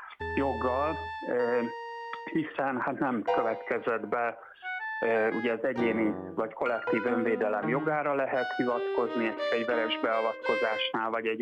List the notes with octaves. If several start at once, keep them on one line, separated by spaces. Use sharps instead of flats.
E2 G#4 A5 A6
A#4 A#5
B4 F5 G5 A#5
F#5
A5
G5
G#4
F#2 E3 G4 A#4
F6
B4
B3
D#3
F#5
G4
D#4
D5
D#4
C5
C5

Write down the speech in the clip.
joggal, e, hiszen hát nem következett be e, ugye az egyéni vagy kollektív önvédelem jogára lehet hivatkozni egy fegyveres beavatkozásnál, vagy egy